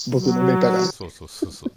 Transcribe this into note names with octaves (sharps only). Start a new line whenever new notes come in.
F#3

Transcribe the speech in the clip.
僕のネタがね。ーそうそうそうそう。